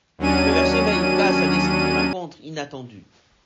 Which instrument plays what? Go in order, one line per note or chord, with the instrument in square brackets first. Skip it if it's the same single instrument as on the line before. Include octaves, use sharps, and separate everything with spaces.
[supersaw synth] D#2 F#3 C#4 D4 D#7